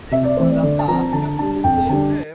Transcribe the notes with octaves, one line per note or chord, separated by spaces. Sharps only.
C3 E5
D5
E3 A3 C4 C5
D5
D3 D5
A5
F3 C4 A#5
D3 A5
G3 D4 A5
F2 G5
D3 G3 D4 A5